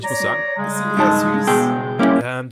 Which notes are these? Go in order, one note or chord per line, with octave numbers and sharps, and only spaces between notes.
C#5 D5 A#5
C#3 G3 G#3
G#2 D#4 A5
B2 G#4 G5
F#3 G3 A#3 C#4 E4 G4